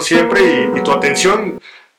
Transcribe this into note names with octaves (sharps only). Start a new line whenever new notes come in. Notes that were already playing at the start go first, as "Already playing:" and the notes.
A#3 A#4
B3 B4
B3 B4
G#3 G#4
F#3 F#4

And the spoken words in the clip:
siempre y, y tu atención.